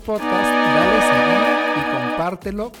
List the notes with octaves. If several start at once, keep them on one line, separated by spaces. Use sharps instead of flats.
B3 D#4 D5 D#5 G#5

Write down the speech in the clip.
podcast, dale seguir y compártelo